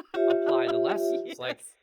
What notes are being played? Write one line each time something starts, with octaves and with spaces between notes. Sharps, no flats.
F4 G4 C#5 E5